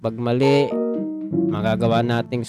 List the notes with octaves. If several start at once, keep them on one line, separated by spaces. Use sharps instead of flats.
A#4 A5
A#3 F#4 A#4 D#5
G3 D#4
G#2 D#3 F#3 C#4 E4 F4
C#2 F#3
C3 F3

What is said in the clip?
pag mali, magagawa nating